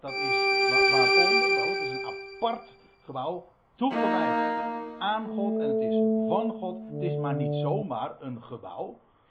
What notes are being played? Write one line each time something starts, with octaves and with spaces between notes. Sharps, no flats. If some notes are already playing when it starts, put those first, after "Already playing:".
G4 D7
A#3 D#4
A3
D3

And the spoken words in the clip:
Dat is waarom? Wel, het is een apart gebouw, toegewijd aan God en het is van God. Het is maar niet zomaar een gebouw.